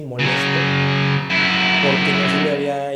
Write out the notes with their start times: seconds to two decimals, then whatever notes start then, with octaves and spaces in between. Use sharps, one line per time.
0.19 C#3 F#3
1.30 F#2 E4